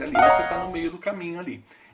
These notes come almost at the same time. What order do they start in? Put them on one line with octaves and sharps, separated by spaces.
F5 F#5 D#5 C#5 A#5